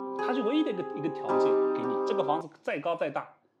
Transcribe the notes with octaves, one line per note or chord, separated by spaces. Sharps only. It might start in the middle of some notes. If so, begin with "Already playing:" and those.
Already playing: G3 C4
G#4
G3 C4 D#4 G4
G4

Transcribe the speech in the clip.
它就唯一的一个一个条件给你，这个房子再高再大，